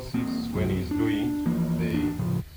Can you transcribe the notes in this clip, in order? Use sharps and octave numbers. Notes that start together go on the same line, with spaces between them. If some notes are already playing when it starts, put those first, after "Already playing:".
E1 A#3 C4
C2 G2 F#3
D4
E3 F3 A#3
A1 D4
A2 C#3 F3